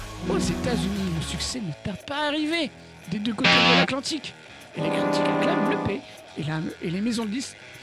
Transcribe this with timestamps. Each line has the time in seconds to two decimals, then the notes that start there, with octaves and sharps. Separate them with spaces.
0.16 E3 F#3 B3
3.45 F2
4.78 E3 G3 G#3 B3 C4 D4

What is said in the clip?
aux États-Unis. Le succès ne tarde pas à arriver des deux côtés de l'Atlantique et les critiques acclament le P et les maisons de disques